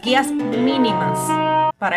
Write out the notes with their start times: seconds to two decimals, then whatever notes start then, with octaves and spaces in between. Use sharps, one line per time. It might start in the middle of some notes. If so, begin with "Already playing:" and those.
0.03 D4 A5
0.39 C3 B3
0.52 F4 A4 F5
0.69 D#4
0.87 C3 F#3
1.29 D#4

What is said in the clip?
guías mínimas para